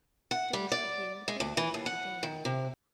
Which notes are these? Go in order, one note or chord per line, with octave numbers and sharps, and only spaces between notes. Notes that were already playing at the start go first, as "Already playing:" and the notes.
F#5
G3
D5
G#3
D2
E3
D#2
F#5
D#3
C3